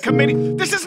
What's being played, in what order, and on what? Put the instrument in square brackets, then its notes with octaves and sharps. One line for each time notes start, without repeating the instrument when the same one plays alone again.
[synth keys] C3 D#3 A#3 D#4 G#4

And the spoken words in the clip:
committee. This is